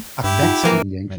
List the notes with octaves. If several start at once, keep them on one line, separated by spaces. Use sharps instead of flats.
G2 E4 G4
D#4 F4 F#5
E3 F3 A#3 A#5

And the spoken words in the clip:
Ach, Mets gegen Yankees.